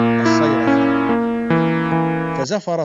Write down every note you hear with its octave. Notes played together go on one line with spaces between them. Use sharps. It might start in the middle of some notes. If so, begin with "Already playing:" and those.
Already playing: A#2 A#3
E4
C#4
A#3
E3
E3